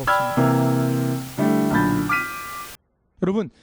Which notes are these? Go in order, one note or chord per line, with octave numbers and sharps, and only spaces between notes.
D5 G5 B5 E6 F6 G#6
C3 E3 A#3 C4
D3 G3 A3 E4
B1 A#2 D3 B5 G6 A6
D6 F6 B6 D#7